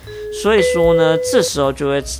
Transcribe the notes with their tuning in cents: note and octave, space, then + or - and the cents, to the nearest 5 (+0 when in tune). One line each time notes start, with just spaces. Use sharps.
G#4 +30
B4 +25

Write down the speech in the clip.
所以说呢，这时候就会